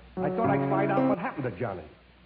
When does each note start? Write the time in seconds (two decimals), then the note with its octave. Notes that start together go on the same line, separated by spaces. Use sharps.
0.17 F#3
0.44 C#3
0.70 E4
0.97 C4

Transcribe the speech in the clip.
I thought I'd find out what happened to Johnny.